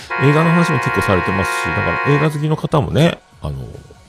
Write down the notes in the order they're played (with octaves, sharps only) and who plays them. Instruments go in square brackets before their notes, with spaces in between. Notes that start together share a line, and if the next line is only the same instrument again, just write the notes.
[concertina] F4 F#4 A#4 C5 G#5 B5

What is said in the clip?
映画の話も結構されてますし、だから映画好きの方もね、あの、